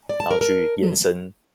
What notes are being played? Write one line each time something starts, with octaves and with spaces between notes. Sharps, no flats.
D5
A5
A#4
A#4